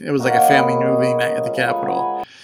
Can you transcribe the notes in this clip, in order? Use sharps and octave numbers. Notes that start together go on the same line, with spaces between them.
D#3 A#3 C#4 F#4 A#4
G#4 B4
B4 D#5
C#3 F3 G#3
F5 G#5
G#5 B5
F#5 A#5
G#5 B5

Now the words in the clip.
It was like a family movie night at the Capitol.